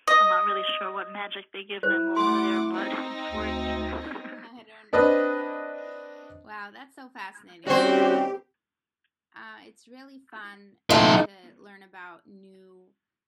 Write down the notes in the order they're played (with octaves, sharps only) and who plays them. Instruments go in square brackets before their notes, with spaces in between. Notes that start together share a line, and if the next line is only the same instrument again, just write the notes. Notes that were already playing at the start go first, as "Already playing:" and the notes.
[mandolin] D#5
[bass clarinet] E4 [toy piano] C5
[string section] A3 F#5 D6 [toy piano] C6
[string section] C4 D#4
[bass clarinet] D2
[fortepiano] C4 D4 B4 D#5
[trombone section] D#3 G3 C#4 [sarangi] C4 [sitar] F#4 C5 [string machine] G4
[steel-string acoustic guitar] A3 A#3 F4 [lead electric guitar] D#4 A4